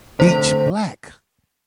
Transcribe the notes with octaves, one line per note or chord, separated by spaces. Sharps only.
D3 A3 C4 C5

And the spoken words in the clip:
beach black.